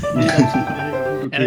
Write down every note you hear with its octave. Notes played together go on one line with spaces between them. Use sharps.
D5
E5
G5
A5
G5
G5
G5
C5
G4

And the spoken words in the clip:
nee, ja, ja, gut, okay.